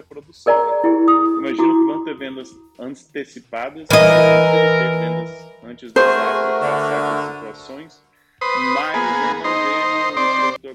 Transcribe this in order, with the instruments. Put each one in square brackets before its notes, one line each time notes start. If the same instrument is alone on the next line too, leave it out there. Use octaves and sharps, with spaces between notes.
[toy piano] G#4 A#4 D5 G#5 A#5
E4 G4 G#4
D#6
E4 F#4 A#5 D6
[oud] E3 D#5 [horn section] A#4
[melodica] A3 F#4 A#4 [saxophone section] G#4 [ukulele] C5
[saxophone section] D3
[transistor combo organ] B4 C5 D#6
A#3 B3 G#4
D#4 C5
C4 C5 D5